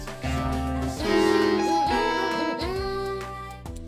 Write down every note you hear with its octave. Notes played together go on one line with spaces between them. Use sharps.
D2 C3 F5
G#3 D#4 E4 F#4 G#4
G#5
B3 E4 A#4 A#5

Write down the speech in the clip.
嗯嗯嗯嗯嗯嗯。